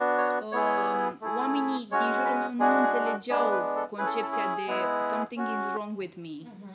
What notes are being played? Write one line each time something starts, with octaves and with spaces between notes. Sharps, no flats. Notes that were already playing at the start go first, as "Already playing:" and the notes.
Already playing: B3 D4 F#4
C#5
B3 E4 G#4 C#5
A3 E4 G#4
G#3 C#4 F#4 C#5
B4
G#3 D4 F#4 G#4
G#4
A4
G#3 B3 D4 G#4
B4
A4
C#4 E4 G#4 B4
A4
G#4
A4
G#4
G#3 B3 E4 G#4
C#4 F#4